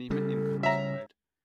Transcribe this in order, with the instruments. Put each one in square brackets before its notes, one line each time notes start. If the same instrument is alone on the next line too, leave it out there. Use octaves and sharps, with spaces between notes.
[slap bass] C#3 G3 [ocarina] A4
[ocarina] C#5 [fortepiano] E5 A#5